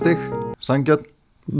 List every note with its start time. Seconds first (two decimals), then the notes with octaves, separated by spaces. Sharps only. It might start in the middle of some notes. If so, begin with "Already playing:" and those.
0.01 C2 G#4
0.32 A#2 A#4